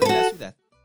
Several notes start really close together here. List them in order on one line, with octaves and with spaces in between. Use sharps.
B4 A4 F#4